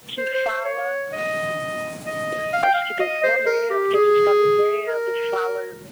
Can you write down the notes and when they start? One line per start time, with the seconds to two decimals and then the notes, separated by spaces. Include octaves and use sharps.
0.18 C5
0.34 C5
0.50 C5
0.65 C#5
1.13 D#5
2.06 D#5
2.53 F5
2.63 G5
2.74 F5
3.00 D#5
3.24 C5
3.36 C5
3.46 A#4
3.70 G4
3.94 G#4
4.87 A#4